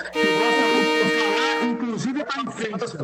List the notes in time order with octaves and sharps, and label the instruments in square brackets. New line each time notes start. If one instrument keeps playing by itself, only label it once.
[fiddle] D#4 A#4